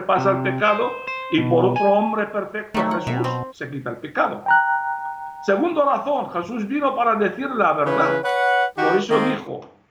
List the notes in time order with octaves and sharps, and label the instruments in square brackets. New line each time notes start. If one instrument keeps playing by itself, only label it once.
[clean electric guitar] C3
C5
C5
B2
G#5
[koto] D#3 F#3 A#3 [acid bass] A3
[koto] F#5
[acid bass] B2 [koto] E5
[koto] C4
[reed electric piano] G5 A#5 F#6
[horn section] C#3 E3 C#4 B4
B4 C#5 F#5
D#3 D#4 F#4 G4
D#3 A#3 C4